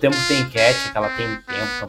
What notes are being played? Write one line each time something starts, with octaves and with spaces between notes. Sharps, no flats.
F4
C#4
C4
B3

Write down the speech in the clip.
tempo que tem enquete, é que ela tem tempo, então